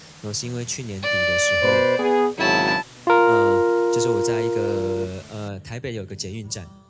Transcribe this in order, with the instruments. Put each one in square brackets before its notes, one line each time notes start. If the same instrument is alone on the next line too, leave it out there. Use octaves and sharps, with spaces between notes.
[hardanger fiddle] D5
[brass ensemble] B2 B4 C5
B3 G#4
[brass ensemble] G#1 C#3 F#3 [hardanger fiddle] E4 A5
[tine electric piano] F4 A#4